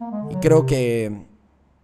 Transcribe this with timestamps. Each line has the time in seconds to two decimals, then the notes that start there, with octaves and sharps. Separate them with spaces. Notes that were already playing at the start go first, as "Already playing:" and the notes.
0.01 A#3
0.12 G#3
0.22 D3
0.33 F#3
0.44 C3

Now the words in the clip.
Y creo que